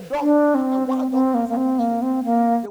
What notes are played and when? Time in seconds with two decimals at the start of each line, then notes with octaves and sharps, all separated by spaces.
0.20 D4
0.55 C4
0.88 C4
1.11 C4
1.34 A#3
1.49 A#3
1.57 C4
1.79 A#3
2.02 C4
2.24 A#3